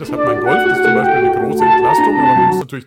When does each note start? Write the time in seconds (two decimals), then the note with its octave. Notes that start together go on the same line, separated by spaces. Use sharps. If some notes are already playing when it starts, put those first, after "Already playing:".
Already playing: A3
0.08 D4
0.17 D5
0.26 F#4
0.46 F#4 F#5
0.64 F#4
0.74 F#5
0.84 A3
1.03 F#4 G5
1.22 F#4
1.41 F#4
1.60 F#4 A5
1.79 F#4
1.88 A#5
1.98 D4
2.16 C3 A5
2.36 F#3